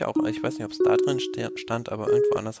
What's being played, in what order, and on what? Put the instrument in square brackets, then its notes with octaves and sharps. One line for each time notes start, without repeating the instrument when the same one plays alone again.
[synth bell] D#4
F#4
G#4